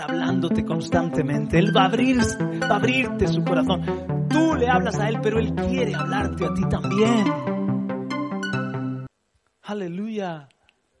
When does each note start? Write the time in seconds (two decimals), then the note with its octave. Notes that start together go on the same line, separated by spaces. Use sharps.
0.08 C4 F#6
0.29 C3
0.51 A3
0.72 E3
0.92 C4
1.13 C3
1.34 A3
1.56 E3
1.67 G6
1.77 C4 F#6
1.98 C3
2.19 A3 G6
2.40 E3
2.62 C4 F#6
2.83 C3
3.04 A3
3.25 E3
3.47 C4
3.67 E2
3.88 F#3
4.09 D3
4.31 C4 G6
4.52 E2
4.73 F#3
4.94 D3
5.14 C4
5.35 E2
5.57 F#3
5.78 D3
5.94 F#6
5.99 C4 E6
6.20 E2
6.42 F#3 D6
6.63 D3
6.84 C3 E6
6.91 D6
6.98 C6
7.05 C3 D6
7.18 B5
7.26 D4 C6
7.47 G3
7.68 C3
7.89 C3
8.10 D4 C6
8.31 G3
8.43 F#6
8.53 C3 E6
8.74 C3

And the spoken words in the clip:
hablándote constantemente. Él va a, abrir, va a abrirte su corazón. Tú le hablas a Él, pero Él quiere hablarte a ti también. Aleluya.